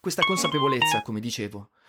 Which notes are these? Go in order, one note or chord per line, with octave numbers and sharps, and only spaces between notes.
C#6
A#3 C#4
C#6
C6
D#3 A#5
G#5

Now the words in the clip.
Questa consapevolezza, come dicevo,